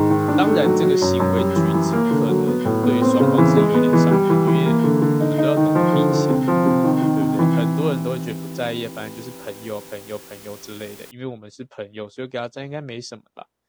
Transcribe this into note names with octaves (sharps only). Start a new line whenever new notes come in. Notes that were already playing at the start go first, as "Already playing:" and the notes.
Already playing: G#2 D#3
D#3
D4
A3
F#3
F#3
F#2
F#2
G3
E3
E3
A#3
D3
F#3
B3
A2
B3
C4
C#3
E3
G#3
B3
E3
G3
E3
E3
A#3
D3
D3
D#4
D#4
D#3
F3
D3
D3
C3
F3
C3
D#3
D#3
C3
E3